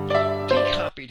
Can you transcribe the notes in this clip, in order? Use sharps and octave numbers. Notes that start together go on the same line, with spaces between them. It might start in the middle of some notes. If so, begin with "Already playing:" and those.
Already playing: G2 D3 G3
D5
E5
C5
D5